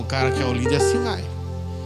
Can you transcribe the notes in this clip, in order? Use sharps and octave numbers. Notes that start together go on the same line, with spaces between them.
G4
D4
D4
A#4
G4
D4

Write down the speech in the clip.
o cara que é o líder, assim vai.